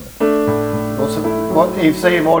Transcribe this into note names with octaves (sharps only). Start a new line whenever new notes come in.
A3 D4
A2
A2
A3
A3 E4
F#3
F#3
A3